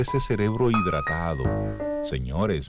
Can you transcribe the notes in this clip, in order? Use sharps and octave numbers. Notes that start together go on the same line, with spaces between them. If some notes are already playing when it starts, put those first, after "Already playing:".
B5
D#6
A#6
G#1
D4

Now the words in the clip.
ese cerebro hidratado, señores,